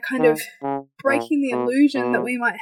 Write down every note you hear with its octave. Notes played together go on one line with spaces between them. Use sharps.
D#3
C#3
A#2
B2
B2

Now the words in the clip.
kind of breaking the illusion that we might